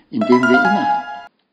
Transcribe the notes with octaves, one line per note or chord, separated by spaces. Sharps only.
E5
B5
F6
F5
G#5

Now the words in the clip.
in dem wir innehalten,